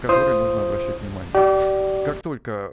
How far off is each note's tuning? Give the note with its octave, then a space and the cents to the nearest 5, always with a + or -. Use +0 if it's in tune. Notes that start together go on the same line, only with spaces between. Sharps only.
F4 -30 C5 +0 D#6 +0
G4 -35 D5 +0